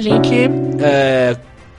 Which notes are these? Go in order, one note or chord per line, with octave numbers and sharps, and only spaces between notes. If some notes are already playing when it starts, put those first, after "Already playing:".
C3 C#4 D4 E4 F#4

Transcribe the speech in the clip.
gente é,